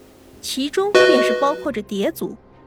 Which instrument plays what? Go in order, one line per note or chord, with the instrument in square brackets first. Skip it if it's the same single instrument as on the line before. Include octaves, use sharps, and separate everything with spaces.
[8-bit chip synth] F#4 B4 D#5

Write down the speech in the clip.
其中便是包括着蝶族，